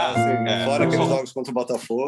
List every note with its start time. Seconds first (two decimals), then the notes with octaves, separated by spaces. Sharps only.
0.15 A#2 F5
0.79 C3 E3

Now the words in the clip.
Assim, é, fora aqueles só... jogos contra o Botafogo.